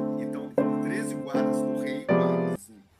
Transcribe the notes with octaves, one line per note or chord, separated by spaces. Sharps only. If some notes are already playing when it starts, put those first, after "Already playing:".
Already playing: D3 A3 C4
D3 A3 C4 C5
D3 A3 C4
C3 F3 G#3 B3 D5